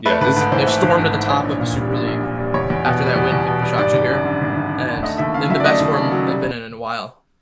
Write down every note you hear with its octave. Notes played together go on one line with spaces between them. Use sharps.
A3 B4
G#1 B4
G#2 B4
E3 C5
A3
G#1
G#2
E3
A#1 C#5
A#1
A#2
G3
A#1
A#1
A#2
G3
E2 C#5
E2
B2
G3
E2
E2
B2
G3
G#1 D5
G#1
F#2
D3
G#1
G#1
F#2
D3
A3 D#5
D#2 E5
C#3 F5
F#3 E5
D5
A3 D#5
D#2
C#3
F#3
G3